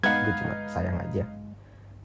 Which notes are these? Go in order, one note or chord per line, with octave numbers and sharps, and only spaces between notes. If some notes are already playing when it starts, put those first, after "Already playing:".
G#3 B3 D#4 B4 F5 F#5 G#6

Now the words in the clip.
Gue cuma sayang aja.